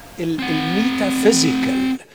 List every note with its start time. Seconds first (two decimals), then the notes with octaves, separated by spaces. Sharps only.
0.39 C4 F#5